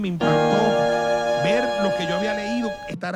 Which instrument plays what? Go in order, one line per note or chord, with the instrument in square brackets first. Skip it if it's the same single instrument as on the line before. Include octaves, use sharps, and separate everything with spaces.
[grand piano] D#3 A#3 [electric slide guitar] F4 [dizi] D5 [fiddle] G#5